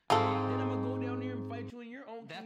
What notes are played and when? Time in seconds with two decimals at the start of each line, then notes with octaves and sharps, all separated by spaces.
0.10 G#2 C4 D#4 F4 A4